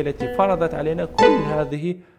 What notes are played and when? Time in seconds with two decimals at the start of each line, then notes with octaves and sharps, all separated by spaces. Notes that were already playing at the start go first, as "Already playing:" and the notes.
0.20 B3
1.18 G3 G#3 A4 B4 A5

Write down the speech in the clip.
التي فرضت علينا كل هذه